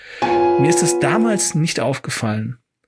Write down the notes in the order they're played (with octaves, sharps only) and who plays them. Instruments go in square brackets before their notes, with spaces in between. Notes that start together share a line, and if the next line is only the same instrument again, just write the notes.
[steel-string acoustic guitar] B3 F4 C#5 [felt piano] G#5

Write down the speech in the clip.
Mir ist das damals nicht aufgefallen.